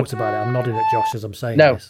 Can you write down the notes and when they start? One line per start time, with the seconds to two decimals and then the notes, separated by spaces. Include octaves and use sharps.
0.14 F#4
0.73 A5